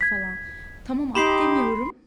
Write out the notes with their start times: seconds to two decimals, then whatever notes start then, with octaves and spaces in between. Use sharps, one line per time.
0.01 G#6 B6
1.15 D#4 G4 B5 C6 C7 E7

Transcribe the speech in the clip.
falan. Tamam at demiyorum.